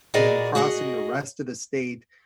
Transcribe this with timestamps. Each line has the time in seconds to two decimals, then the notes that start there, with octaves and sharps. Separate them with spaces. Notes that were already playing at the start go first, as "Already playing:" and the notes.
0.14 A#2 B3 F#4 G#4 D5 D#5
0.55 F#4 G#4 D#5 F#5